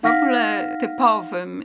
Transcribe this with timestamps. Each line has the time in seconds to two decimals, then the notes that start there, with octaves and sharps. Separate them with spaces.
0.03 D#4 F5 F#5 F6 A#6 B6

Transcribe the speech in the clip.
w ogóle typowym